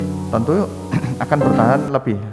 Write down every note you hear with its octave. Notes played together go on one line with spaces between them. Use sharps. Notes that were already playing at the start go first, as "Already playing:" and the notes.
Already playing: F#2 D3 F#3 B4
D3 G3 C4 C5